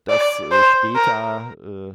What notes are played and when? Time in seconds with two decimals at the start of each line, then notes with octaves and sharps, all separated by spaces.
0.10 D5
0.52 C5
0.95 A#4